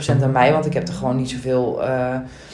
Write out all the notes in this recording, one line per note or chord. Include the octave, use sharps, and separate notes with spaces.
B2
C3
D3
E3
F3
G3
A3
C4
B3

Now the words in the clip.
100% aan mij, want ik heb er gewoon niet zoveel